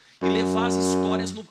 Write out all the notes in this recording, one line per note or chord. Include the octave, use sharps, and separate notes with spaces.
F#2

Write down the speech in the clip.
e levar as histórias no,